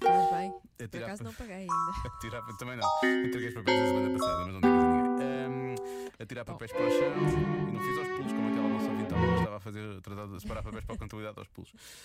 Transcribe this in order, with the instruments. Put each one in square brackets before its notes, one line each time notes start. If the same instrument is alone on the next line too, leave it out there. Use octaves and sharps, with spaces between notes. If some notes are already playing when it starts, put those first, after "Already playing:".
[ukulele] F#4 A#4 G5
[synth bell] B5 C#6 E6
D#5 G5 G#5 A#5 D#6
C4 F#4 A6 A#6
C4 F#4 C5 C#5 A5 A#5
D#5 C#6 E6
[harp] B3 G4
[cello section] D4 F4 B4 C5
D3 D#3 G3 F4 F#4
F#4
A3 C#4 G4
E2 A2 F3 F#4 A#4 B4